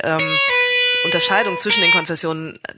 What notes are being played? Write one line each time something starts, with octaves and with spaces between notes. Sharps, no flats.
C#5
B4
A#4